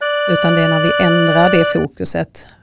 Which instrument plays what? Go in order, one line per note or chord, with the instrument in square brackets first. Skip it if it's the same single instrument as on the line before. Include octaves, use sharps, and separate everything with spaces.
[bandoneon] D5 F#6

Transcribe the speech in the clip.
Utan det är när vi ändrar det fokuset,